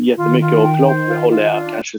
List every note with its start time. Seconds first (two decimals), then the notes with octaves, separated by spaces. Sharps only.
0.16 D#3 F4
0.39 F4
0.62 G5
0.84 C5
1.07 F4
1.29 F4
1.51 D4 F4